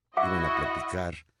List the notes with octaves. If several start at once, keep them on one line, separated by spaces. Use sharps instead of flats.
E4 F#4 D#5 E5 F#5 D6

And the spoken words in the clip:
iban a platicar